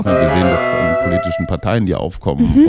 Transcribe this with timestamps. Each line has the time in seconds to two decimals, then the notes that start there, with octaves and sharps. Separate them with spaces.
0.06 C3 D#5
0.17 E5
0.27 C#3 F5
0.41 C3 F5
0.52 B2 E5
1.01 C3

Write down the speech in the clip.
Ich meine, wir sehen das an politischen Parteien, die aufkommen Mhm.